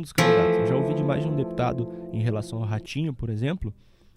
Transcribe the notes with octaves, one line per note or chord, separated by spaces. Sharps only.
E3 F3 A3